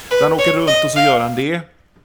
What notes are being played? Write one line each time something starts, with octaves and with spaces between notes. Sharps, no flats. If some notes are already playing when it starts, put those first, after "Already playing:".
B4
C#5
D#5
F5